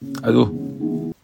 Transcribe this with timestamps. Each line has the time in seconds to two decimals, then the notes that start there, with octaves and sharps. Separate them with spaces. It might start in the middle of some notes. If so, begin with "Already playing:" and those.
0.01 C#3
0.27 E3 G#3 B3 E4
0.53 C#3
0.79 E3 G#3 B3 E4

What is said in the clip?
Also